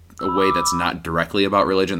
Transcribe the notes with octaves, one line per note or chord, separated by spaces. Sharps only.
E6
B5
D6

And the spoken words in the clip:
a way that's not directly about religion.